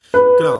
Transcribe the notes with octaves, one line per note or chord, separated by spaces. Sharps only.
B4